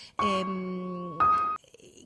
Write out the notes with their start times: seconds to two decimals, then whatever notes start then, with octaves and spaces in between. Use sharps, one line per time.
0.19 C#6
1.20 D#6